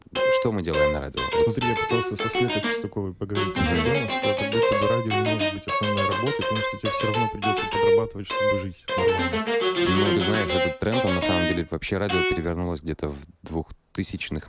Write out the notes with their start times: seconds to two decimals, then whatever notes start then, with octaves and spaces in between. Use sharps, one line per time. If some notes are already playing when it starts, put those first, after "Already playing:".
0.16 C5
0.75 C5
1.19 C5
1.33 A#4
1.62 A4
1.77 A4
1.91 F#4
2.20 A4
2.35 F#4
2.50 D#4
2.64 A#3
3.37 F#3
3.56 C4
3.65 A#3
3.75 A3
3.85 A#3
3.95 C#4
4.10 C4
4.24 C4
4.38 C#4
4.53 A#4
4.63 C5
4.72 C#5
4.83 C5
5.11 F#4
5.26 D#4
5.40 D#4
5.69 C#5
5.84 C5
5.99 C#5
6.13 C5
6.28 A#4
6.42 C5
6.57 C5
6.86 C#5
7.01 C5
7.15 A4
7.44 F#4
7.59 A4
7.73 A#4
8.31 C5
8.89 C5
8.99 A#4
9.09 A4
9.19 C4
9.33 A3
9.48 A#3
9.63 F#3
9.77 F3
9.87 F#3
9.97 F#3
10.06 F3
10.21 F#3
10.35 F#3
10.50 C4
10.93 C4
11.08 C#4
11.22 D#4
12.10 F#4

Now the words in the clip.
Что мы делаем на радио? Вот Смотри, я пытался со Светой Шестаковой поговорить на эту Мгм. тему, что как будто бы радио не может быть основной работой, потому что тебе все равно придется подрабатывать, чтобы жить нормально. Ну, ты знаешь, этот тренд, он на самом деле вообще радио перевернулось где-то в двухтысячных